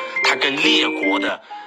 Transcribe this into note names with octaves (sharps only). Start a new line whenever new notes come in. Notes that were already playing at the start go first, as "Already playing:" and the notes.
Already playing: D7
C7
G4 C5 D7
D#7
D#4 F#4 A#4 D#7
D#7
D7
D4 G4 D5 C7